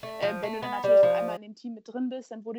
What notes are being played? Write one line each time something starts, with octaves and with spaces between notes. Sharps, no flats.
A3
F3
A3
B3
G3
F3